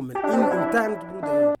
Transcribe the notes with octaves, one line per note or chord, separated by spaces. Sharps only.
G4
D4
C4
D4
E4
D4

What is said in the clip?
Men in, internt bror, det är,